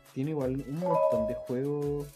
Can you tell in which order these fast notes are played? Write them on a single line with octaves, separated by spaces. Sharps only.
C#5 A5 B5 D#5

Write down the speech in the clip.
tiene igual un montón de juegos,